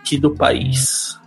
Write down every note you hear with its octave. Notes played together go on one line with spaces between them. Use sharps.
F1
C3